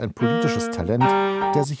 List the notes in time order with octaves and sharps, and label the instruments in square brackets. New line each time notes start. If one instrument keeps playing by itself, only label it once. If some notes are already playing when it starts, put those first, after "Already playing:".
[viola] A#3
[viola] G3 [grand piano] G5 A#5
[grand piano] G5 A#5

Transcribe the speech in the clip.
ein politisches Talent, der sich